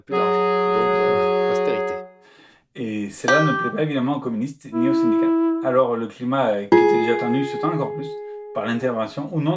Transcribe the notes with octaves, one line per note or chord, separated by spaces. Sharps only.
F#3 G#4
G4
E4
F4 G#4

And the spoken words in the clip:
plus d'argent. Donc, euh, austérité. Et cela ne plaît pas évidemment aux communistes ni aux syndicats. Alors le climat qui était déjà tendu se tend encore plus par l'intervention ou non